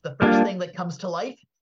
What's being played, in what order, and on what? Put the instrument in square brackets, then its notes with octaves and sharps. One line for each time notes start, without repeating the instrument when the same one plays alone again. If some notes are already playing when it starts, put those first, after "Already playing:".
[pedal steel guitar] G3 A#3 D4 F4